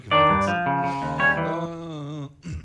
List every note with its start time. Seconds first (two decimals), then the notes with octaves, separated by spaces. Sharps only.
0.11 D#3 D4 D5
0.29 G2
0.48 F3
0.66 C#3
0.84 C#3
1.02 D#2
1.19 G3 C#4 C#5
1.37 E3